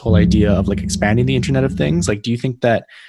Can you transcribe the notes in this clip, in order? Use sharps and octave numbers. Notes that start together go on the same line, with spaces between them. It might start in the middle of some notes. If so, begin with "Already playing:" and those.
C#2 F#2 F3 G3 G#3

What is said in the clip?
whole idea of like expanding the internet of things? Like do you think that